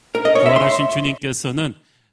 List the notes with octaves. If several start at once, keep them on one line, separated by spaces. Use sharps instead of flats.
A#4
D#5
C#5
E5
C6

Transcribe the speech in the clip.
부활하신 주님께서는